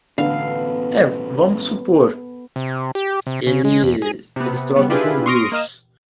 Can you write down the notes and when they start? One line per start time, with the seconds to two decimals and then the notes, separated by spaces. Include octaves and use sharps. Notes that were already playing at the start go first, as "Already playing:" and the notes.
0.18 A1 B2 D3 B3 A4 F5
2.56 C3
2.95 G4
3.27 C3
3.46 C#3
3.65 G#3
3.84 E2
4.02 G#4
4.36 C3 B3
4.76 G3 B3
4.90 D4 E4 F4 G4 G#4 B4
5.26 C6 C#6 D#6 F6 A#6 D7
5.52 A#3 D#5 F6 E7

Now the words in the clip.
É, vamos supor. Ele, eles trocam com o Bills.